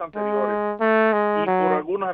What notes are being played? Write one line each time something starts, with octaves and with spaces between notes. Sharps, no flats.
G#3
A3
G#3
F#3